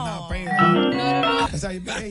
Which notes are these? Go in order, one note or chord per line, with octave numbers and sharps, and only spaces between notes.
F#3 G3
E3 F4 E6
A#3 C4 D4
C#3 F#4 B4
C#4 A#4 E5 A#5 E6